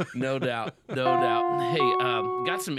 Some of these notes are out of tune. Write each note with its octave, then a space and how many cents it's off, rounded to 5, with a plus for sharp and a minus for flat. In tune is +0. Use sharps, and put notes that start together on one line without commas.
F4 +0 F#5 -5
F#4 +0 C#6 +0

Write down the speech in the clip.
no doubt, no doubt. Hey, um, got some